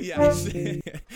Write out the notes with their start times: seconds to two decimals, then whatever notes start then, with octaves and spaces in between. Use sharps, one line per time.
0.16 F#2 D3 F3 D4
0.55 D3 F3